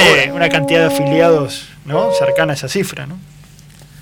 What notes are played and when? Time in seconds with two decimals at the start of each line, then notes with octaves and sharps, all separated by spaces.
0.24 C#4
1.93 A#4 C#5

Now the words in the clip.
una cantidad de afiliados, ¿no? Cercana a esa cifra, ¿no?